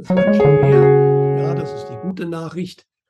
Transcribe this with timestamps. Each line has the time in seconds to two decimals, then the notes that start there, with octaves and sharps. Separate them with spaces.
0.10 F#3
0.17 C#5
0.27 G#3
0.40 G#4
0.45 D3
0.63 C#3 G#4
0.72 F#4
0.82 G#4